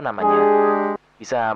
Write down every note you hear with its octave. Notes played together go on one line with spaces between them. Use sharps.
G#3 D4 G4 G#4